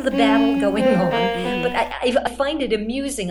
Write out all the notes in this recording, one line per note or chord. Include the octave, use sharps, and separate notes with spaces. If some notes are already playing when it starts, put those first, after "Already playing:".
C#4
C4
A#3
B3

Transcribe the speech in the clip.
the battle going on. Mm-hmm. But I, I, I find it amusing.